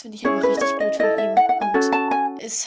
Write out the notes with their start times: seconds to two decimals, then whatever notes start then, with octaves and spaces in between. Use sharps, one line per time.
0.24 C#4 E4 G#4 C#5
0.43 B4
0.57 D#5
0.61 C#5
0.80 D#5
0.99 E4 A4 D#5
1.18 E5
1.37 F#5
1.49 F#5
1.61 G#5
1.74 C#4 F#4 A4
1.92 A5
2.11 G#5